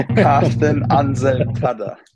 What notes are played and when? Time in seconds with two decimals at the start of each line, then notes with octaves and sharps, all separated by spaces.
0.09 B1 G#2 B2 A#3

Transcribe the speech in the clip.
Carsten Anselm Tada.